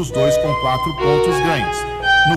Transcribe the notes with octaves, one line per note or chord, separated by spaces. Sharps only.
B4 D#5
C6
F#4 A#4
G#5
G#4
G5 G6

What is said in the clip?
os dois com quatro pontos ganhos. No